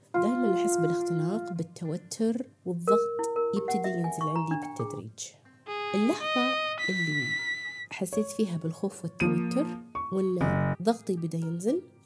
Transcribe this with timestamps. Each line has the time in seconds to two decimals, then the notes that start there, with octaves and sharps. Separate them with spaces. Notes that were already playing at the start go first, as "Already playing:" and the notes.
0.14 F4
2.88 A#4
3.19 E4
3.36 A#4
3.57 G4
3.68 F#5
3.84 E5
4.04 G#5
4.21 C#6
4.36 A#5
4.51 D4
4.63 G5
4.80 G#4
5.67 G#4
6.21 D#5
6.80 B6
8.13 C#5
9.20 F3 A#3 D#7
9.95 C#6
10.41 F#1